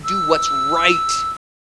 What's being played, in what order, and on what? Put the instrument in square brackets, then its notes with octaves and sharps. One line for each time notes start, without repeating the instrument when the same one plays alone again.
[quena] E6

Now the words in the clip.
do what's right,